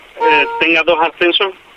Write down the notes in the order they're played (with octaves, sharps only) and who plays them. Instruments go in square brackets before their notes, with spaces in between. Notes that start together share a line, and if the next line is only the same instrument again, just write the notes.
[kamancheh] A#4